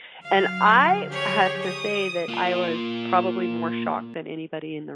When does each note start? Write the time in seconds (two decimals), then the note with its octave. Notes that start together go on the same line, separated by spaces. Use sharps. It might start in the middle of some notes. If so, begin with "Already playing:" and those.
0.21 D3 F#3 F5
1.10 G4 G#4 C#5
1.62 D#6
2.28 A#3 F4